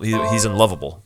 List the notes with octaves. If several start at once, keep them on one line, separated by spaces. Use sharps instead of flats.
A3 C5